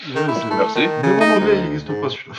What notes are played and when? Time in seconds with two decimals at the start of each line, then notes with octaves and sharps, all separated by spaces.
0.15 D#3
0.28 E4
0.50 A3
0.75 D#3
1.03 C#3
1.20 D#4
1.40 D2
1.87 G#2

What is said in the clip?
Ouais, Controversé. Même en anglais, il n'existe pas celui-là.